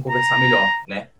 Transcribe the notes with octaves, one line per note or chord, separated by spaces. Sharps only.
A#5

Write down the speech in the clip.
conversar melhor, né?